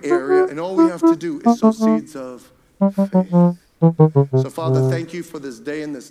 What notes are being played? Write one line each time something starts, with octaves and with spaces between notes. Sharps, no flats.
F4
F#4
E4
E4
A#3
A3
A3
G3
G3
F#3
F3
E3
D#3
C#3
C3
C3